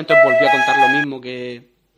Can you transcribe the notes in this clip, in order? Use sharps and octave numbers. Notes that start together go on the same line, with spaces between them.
E5
E5
G#5
G#5